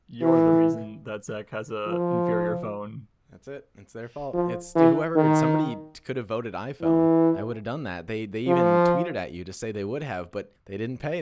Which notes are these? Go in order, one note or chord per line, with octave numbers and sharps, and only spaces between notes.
E3
F3
F3
E3
D#3
E3
F3